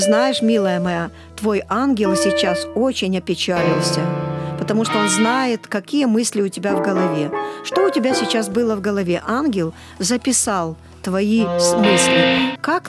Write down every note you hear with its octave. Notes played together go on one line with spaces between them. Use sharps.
D5
E4 D5 A#5 D6
D3 E3 F3 B3 C5 D5 D#5
D#4 A#4 D#6
D4 E4 G4 A4
E4 F4 G#4 C#5 E5 D6
G#4 A5 C#6
C5 C#5 F5
E4 F4 G4 B4 G5
F3
C4 A#4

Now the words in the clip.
знаешь, милая моя, твой ангел сейчас очень опечалился потому что он знает, какие мысли у тебя в голове. Что у тебя сейчас было в голове? Ангел записал твои мысли. Как